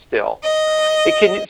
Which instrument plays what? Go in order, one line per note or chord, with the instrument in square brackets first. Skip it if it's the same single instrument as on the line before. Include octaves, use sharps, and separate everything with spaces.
[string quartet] D#5